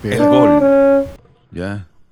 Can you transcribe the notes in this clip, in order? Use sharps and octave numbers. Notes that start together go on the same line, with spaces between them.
D4
C#4